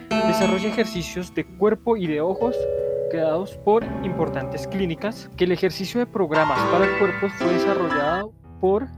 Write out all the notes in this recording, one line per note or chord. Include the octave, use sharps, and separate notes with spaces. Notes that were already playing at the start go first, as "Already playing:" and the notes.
A3
C#6
G#4 B4 C#5 D5
D2 C3 G3 A3 C4 C#4
A5 A#5 C6 C#6 F6
A2 G3 B4 C#6
F6 A6 B6 C#7 E7
C4 E4 G4
B5 E6 G#6 A6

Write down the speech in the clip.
desarrolla ejercicios de cuerpo y de ojos creados por importantes clínicas, que el ejercicio de programas para el cuerpo fue desarrollado por